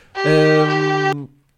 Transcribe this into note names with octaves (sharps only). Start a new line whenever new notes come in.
G4
G4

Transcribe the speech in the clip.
Ahm,